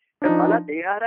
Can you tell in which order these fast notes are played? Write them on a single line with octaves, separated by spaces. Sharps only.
D4 D#4 F3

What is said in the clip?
तर मला देणारा